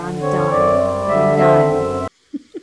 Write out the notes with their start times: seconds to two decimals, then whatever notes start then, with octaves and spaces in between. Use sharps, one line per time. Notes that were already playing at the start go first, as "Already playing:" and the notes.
Already playing: D3
0.21 C4 C#5
0.51 F#2 D5
0.80 G3
1.09 D3 E5
1.38 C4 E5
1.68 F#2